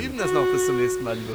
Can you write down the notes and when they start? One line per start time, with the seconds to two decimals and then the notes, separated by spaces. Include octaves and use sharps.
0.18 F#4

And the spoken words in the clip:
gut. üben das noch bis zum nächsten Mal, liebe